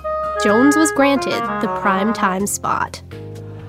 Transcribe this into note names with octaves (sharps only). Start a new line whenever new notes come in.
D#5
G#4
C5
F4
A#3
G#3
F#3
F#3
G#3
G#3
G#3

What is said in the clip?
Jones was granted the prime time spot.